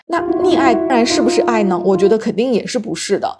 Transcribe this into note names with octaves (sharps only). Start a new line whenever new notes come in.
F4 G4
E4 F#4
D#4 F4
E4 F#4
E4 F#4
D#4 F4
F4